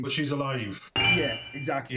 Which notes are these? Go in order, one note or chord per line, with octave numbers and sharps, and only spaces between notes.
D7 F7 F#7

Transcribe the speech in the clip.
but she's alive. yeah, exactly.